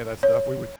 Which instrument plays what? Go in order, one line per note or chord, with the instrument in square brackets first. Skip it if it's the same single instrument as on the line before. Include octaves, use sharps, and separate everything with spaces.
[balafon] C#5